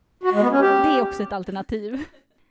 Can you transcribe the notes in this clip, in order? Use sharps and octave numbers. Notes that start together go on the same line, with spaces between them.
F#4
G#3
B3
C#4
G4